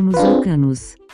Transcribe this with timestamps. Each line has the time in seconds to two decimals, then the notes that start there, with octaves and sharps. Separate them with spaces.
0.14 B4
0.17 F4
0.19 D4
0.22 G#4
0.25 C4